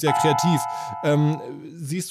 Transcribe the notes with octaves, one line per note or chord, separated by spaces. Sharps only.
F5 F#5 G#5 A5 B5 E6